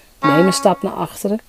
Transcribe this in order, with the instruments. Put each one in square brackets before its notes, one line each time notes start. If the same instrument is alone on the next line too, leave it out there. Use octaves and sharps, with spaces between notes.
[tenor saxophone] C#4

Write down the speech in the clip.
Neem een stap naar achteren.